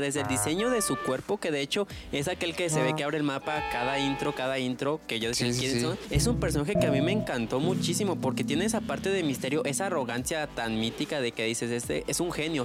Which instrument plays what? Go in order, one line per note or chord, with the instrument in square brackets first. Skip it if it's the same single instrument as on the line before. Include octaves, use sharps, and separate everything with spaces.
[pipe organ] G#2
D5
[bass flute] D#3
[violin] A4 G#5
[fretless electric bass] B1 C#3 E3
[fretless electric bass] B2 F3 [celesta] D#5 E5
[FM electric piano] A#2 D#3 F#3 A3 B3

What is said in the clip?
Desde el diseño de su cuerpo, que de hecho es aquel que se ve que abre el mapa cada intro, cada intro, que yo decía quiénes son. Es un personaje que a mí me encantó muchísimo porque tiene esa parte de misterio, esa arrogancia tan mítica de que dices, este es un genio.